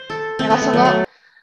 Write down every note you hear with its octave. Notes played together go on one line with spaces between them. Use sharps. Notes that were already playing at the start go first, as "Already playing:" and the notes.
Already playing: C5
A4
C4
B3
A3
F#3
A3